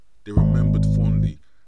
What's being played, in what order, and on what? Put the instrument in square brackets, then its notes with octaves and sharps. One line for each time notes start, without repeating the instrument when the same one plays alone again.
[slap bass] G#1